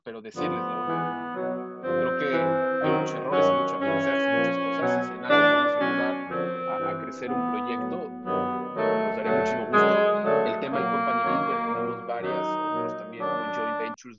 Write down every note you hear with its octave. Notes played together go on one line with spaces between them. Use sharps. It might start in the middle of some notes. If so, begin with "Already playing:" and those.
G2 D3 F3 B3
G#2 E3
B2 F#3
G2 D3 F3 C4
G2 E3
F#2 D#3 F#3
G2 D#3 F#3 C#4
G2 E3 C#4
A#2 F3
B2 F#3
A2 E3 D4
B2 F#3 C#4
F#2 D3 F3 C4
G2 E3
A2 E3 B3
A2 F#3
G2 D#3 F#3 B3
G#2 D#3 F#3 A3
G2 D3 F#3 A3
F#2 D3 F#3 G#3
F#2 D3 F#3 A3
A#2 F#3 A#3
F#2 D#3 F#3
A#2 F#3
F#2 D#3 F#3 D#4
A#2 F#3
F#2 D#3 F#3 D4